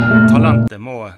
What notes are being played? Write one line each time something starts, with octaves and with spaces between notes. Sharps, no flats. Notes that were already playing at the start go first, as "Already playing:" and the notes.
Already playing: A#2 F6
A3
A#2